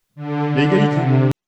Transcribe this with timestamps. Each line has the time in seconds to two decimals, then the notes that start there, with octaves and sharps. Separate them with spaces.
0.15 D3
0.52 D3
0.89 C3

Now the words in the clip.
il y a égalité.